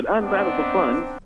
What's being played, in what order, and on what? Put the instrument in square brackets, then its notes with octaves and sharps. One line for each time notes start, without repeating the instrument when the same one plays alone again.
[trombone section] B3 C4 D4 D#4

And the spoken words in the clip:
الآن معنا سلطان